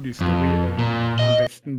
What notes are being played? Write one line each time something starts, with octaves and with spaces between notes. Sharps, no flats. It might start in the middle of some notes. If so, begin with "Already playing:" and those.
F2
A#2
D#5